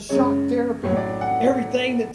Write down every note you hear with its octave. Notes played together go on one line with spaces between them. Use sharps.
F#2 C#3 G#3 C#5
A2 F#3 C#5
D5
F#5